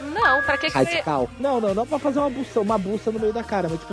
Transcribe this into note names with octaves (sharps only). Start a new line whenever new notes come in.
D6 G#6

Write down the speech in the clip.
Não, pra que que. Radical? Não, não, não pra fazer uma buça, uma buça no meio da cara, mas tipo